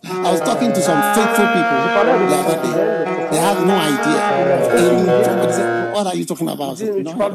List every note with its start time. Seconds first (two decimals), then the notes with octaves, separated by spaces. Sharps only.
0.09 F#3
0.25 E3
0.40 D#3
0.55 C#3
0.86 G#3
1.18 A#3
1.33 A#3
2.03 E3
2.12 F#3
2.43 E3
2.58 D#3
2.74 E3
3.05 F#3
3.16 E3
3.26 D#3
3.36 E3
3.52 F#3
3.68 G#3
3.99 A#3
4.15 G#3
4.30 C#3
4.46 C#3
4.57 B2
4.69 A#2
4.81 B2
5.07 B2
5.24 A#2
5.37 B2
5.50 A#2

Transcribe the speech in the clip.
I was talking to some faithful people Je parlais à des personnes fidèles l'autre fois. They had no idea Ils n'avaient aucune idée. Somebody said, "What are you talking about?" I Ils disaient, mais "No, tu I parles